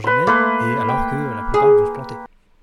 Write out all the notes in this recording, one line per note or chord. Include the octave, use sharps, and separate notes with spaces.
B4 C6
A3 A#3 B4 C6
G5
G#4